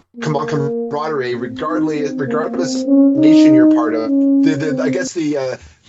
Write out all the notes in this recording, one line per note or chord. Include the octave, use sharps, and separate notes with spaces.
A#3
C4
D#4
C4
A#3
C4
C#4
D#4
C#4
C4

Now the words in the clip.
camaraderie, regardless, regardless nation you're part of. The, the I guess the, uh,